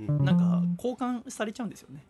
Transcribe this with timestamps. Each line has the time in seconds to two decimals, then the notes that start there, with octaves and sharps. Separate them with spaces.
0.09 D3
0.19 C#3
0.30 F3